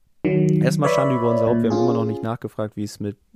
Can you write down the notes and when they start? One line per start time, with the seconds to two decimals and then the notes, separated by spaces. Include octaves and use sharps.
0.25 D#3 F#3
0.84 B4 C#5 D5 E5 B5
1.47 A#2
1.70 C#4 F4 G#4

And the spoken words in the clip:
Erstmal Schande über unser Haupt. Wir haben immer noch nicht nachgefragt, wie es mit